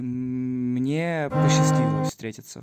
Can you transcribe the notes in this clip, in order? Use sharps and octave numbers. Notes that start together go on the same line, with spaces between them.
D#3 C4